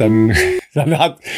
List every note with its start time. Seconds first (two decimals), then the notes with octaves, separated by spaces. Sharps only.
0.01 E4
0.35 F#4